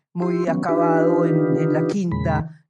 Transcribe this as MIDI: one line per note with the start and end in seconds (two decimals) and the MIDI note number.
0.22 0.44 64
0.22 0.44 67
0.22 0.44 84
0.47 0.63 54
0.47 0.63 59
0.47 0.63 61
0.69 1.92 52
0.69 1.92 62
0.69 1.92 63
0.69 1.92 65
0.69 1.92 67
0.69 1.92 71
2.12 2.40 40
2.12 2.40 46
2.12 2.40 49
2.12 2.40 56
2.12 2.40 83